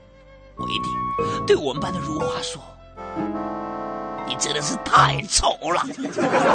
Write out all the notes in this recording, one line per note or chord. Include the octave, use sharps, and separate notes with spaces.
B1 C#6
A1 G#2 C3 A#4
F1 C#2 C#4 C#6
B4 G5 A5
F3 G3 A4
G#3 D#4 E4
D3 A3 C4
C5 A#5
D6 A#6
C#2 C3 A3